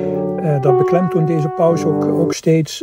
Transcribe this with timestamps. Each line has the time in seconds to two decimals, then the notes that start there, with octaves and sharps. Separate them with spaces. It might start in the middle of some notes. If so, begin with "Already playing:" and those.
Already playing: F#2 D3 F#3
0.14 G4
0.65 F#4
1.17 F#4
1.67 G2 D3 G3